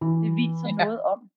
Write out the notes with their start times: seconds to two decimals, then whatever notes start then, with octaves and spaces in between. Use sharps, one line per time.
0.01 E3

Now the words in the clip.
Det viser Ja. noget om,